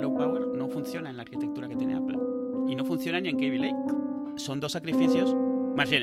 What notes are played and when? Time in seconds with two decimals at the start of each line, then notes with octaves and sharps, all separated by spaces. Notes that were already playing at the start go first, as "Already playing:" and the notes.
Already playing: C4 D#4 E4
0.16 B3
1.35 D4
1.74 C4
2.14 B3
2.53 C4
3.33 C4
3.60 C#4
3.86 D4
4.92 C4
5.03 B3
5.15 C4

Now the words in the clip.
low power, no funciona en la arquitectura que tiene Apple. Y no funciona ni en Kaby Lake. Son dos sacrificios. Más bien,